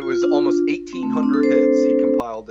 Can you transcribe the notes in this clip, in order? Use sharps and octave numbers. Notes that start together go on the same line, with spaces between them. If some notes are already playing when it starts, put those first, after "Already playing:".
F4
F4
D4
C4
A3
C4
D4
A4
C5